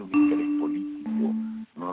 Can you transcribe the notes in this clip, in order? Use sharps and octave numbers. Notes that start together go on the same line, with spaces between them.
D4
A3